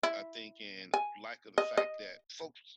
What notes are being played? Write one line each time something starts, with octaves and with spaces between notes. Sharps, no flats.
E4
G#5
D#5
D#5